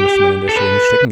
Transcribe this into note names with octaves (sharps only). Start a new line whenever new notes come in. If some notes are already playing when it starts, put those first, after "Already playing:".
Already playing: G4
A4
B4